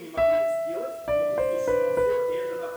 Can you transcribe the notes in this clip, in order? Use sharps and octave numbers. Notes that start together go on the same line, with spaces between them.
E5
D5
C5
B4
B4